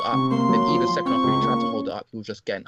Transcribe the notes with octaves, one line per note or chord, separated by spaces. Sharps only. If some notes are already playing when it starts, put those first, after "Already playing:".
Already playing: C#6
C3
A#3 C6
F#3
F3
F3
C4 C#6
C#2
A#3
C#4